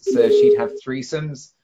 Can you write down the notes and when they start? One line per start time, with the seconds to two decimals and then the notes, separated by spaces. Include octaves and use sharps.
0.06 G4
0.12 C4
0.17 A#4
0.23 A4
0.28 G#4